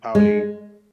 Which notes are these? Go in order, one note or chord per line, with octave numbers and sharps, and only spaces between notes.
G#3